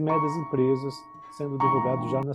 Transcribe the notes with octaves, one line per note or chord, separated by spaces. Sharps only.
A#5 C#6
A#5 C#6